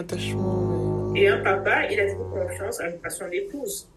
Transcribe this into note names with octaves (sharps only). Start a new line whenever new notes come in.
G#1
F#2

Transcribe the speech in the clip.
attachement. Et, euh, Et un papa, il a trop confiance à, son épouse.